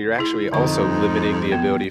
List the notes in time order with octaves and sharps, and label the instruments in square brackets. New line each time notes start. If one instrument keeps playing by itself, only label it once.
[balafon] E4 G#4
[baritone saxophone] F2 [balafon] D3 C#6 [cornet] D#4
[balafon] B3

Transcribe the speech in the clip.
you're actually also limiting the ability